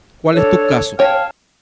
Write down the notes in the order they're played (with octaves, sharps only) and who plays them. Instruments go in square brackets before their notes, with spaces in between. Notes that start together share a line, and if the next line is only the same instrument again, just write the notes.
[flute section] D4 A4 C#5
[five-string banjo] C#5 G5 [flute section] F5 A5 F6